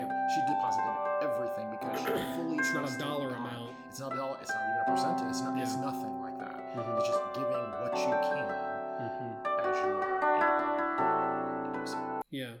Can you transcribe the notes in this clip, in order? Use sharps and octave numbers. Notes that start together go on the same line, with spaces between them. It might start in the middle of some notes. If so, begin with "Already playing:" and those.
Already playing: C3 G3
G5
A5
F#5
C5
D5
C5
C3 E3 B3
C5
E5
G5
C3 F#3 C4
F#5
E5
D5
D5
C5 D5
D5
E5
F#5
D3 F#3 C4 A5
G5
G5
E5
D5
F#4
F#4
F#4
D4
E4
D4
E4
C3 F#3 C4 A4
B4
A4